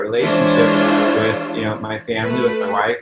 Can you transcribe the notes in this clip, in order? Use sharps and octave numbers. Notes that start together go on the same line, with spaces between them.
E3 G#3 D4 F4 C5 C#5
A3 B4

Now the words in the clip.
relationship with you know my family, with my wife,